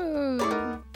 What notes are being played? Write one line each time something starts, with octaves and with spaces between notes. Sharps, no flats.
E4 G#4 C#5 D5 A#5 C#6
B3 D#4 A#4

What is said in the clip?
э,